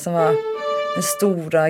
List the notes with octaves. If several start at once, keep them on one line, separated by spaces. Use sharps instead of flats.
A4
D5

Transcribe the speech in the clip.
som var det store